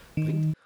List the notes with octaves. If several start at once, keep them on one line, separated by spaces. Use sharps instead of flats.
D#3